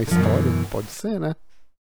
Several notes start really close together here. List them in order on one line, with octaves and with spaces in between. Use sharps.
D3 F3 F#2 B2 E3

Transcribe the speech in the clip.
a história? Pode ser, né?